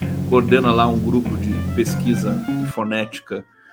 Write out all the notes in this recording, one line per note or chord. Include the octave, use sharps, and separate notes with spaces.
G#1 F#2 C#3 F3
F#3
F#3
F1 F2 C#3 F3
F#1 F2 C3 G#3
F#3
F#1 F#2 C#3 F3
F#3
A#3
C#3 C#4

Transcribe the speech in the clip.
coordena lá um grupo de pesquisa em fonética